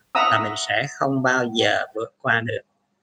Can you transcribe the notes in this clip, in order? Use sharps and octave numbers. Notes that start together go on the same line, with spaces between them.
E5 F#5 A#5 D#6 E6